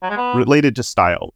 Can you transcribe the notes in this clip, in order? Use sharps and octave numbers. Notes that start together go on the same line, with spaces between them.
F#3
G#3
B3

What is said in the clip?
related to style.